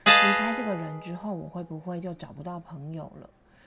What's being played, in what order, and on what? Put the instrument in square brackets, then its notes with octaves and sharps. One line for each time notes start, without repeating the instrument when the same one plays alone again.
[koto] G#4 B4 D#5 F5 A5